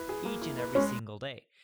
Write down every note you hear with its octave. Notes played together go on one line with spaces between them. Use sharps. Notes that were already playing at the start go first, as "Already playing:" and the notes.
Already playing: E4 B4
G#4
A#3
E4
B4
G#3 C#4